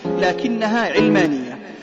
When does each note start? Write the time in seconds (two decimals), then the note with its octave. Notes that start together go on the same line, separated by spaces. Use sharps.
0.05 F3 G#3 C#4
0.96 D#3 G#3 D#4 F#4 B4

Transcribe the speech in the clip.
لكنها علمانية.